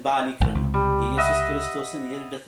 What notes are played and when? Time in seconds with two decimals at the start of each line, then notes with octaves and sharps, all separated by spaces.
0.40 D#1 G#1
0.55 C#2 C3
0.74 G3
1.17 D#5 E5 F#5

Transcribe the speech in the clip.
በዓል ይቅርና የኢየሱስ ክርስቶስን የልደት